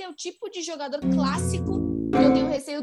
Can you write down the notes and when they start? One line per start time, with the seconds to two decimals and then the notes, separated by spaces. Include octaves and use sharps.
1.02 D2 F#3 C4
1.34 F2 B2
1.63 A1
2.13 D3 B3 C4 F#5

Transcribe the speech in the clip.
é o tipo de jogador clássico que eu tenho receio